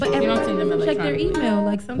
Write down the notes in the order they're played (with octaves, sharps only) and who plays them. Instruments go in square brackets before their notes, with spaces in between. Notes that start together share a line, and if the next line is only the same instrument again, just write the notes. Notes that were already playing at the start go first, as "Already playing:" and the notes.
[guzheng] F#2 [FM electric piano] G#4
[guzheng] G4
D#4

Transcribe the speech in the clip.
but you don't everybody send them doesn't check their electronically. email. Like sometimes.